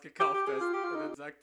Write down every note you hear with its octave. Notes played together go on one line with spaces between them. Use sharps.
G4
G4
G#4
F4
G4
F4
D#4